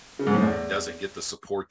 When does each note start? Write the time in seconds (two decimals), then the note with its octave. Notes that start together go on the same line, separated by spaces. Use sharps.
0.19 C#3
0.27 G#2
0.34 A2
0.42 E2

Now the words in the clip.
doesn't get the support